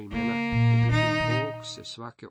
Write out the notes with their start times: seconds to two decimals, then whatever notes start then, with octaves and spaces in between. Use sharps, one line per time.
0.12 C#3 A#3
0.52 A#2
0.82 F3
0.91 D#3 D#4
1.19 A#2